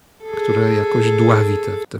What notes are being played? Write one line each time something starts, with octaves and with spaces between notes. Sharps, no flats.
G#4 A4